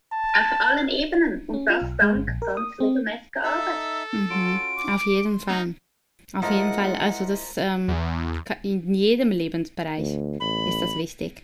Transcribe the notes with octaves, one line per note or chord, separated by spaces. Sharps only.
A5
C#4
F4
B1
G#3
G1
A#1
A#4
D#6
C4
D#4 A4 E5 E6
C#4 F4 F#4 D7
D6
C6
D#4 F6
F3 G#3 E4 A#4 D#5 F#5
E2
D2
A1 B5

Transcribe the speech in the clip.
Auf allen Ebenen. Und das dank ganz regelmäßiger Arbeit. Mhm. Auf jeden Fall. Auf jeden Fall. Also das ähm, in jedem Lebensbereich ist das wichtig.